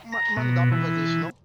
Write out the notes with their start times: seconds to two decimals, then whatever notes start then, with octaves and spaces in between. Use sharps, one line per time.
0.12 A#5
0.37 B2
0.72 E3